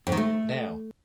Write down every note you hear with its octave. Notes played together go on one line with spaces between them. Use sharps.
F2
D#3
A3